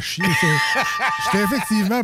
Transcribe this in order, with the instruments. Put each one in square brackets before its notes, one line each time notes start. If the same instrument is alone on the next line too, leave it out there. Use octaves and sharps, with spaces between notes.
[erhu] A5 [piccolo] D6 [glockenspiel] A#6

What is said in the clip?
chier. J'étais effectivement